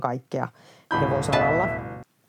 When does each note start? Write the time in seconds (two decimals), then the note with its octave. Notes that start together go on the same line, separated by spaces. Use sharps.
0.91 D1 G1 E3 B5 G6
1.32 B2 B4 E5 A5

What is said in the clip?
kaikkea hevosalalla.